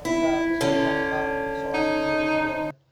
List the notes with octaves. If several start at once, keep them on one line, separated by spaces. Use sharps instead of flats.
E4
D3 C#4
D#4